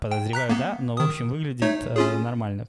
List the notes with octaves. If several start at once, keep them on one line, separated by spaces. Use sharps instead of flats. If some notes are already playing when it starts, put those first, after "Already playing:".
G5
A#5 F#6 B6
A#3 B3
D#3 D#6
A3 D#4 C#5
C#4 F4 G#4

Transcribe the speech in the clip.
Подозреваю, да, но, в общем, выглядит э, нормально.